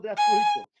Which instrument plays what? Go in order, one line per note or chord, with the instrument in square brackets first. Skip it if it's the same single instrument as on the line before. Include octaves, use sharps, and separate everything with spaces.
[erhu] G#5